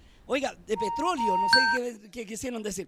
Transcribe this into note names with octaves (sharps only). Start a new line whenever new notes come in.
A#5
A#5
G6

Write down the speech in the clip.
Oiga, de petróleo, no sé qué, quisieron decir.